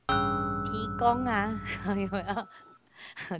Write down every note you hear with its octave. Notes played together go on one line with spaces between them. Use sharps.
A1 G2 C#3 G5 E6 F#6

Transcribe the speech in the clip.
提供啊， 有没有？